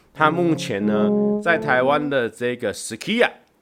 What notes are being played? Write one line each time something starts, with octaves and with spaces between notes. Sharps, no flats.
C#3 F3
C#3 F#3 G#3
A2 F3 A3
B3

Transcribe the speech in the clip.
他目前呢，在台湾的这个 Skia。